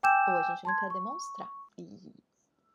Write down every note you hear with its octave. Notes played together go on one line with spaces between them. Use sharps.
G5 G#5 D6 E6 G6 E7
A5 C6 G#6
C#6